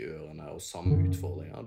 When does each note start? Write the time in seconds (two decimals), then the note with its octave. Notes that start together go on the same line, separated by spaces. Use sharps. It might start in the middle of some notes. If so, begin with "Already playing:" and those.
0.85 F#2
0.90 D3
0.95 F#2